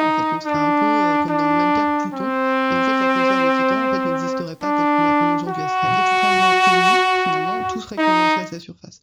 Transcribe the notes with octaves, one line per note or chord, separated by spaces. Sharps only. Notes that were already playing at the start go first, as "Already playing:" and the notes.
Already playing: D#4
D4
D4
C4
D4
F#4
D#4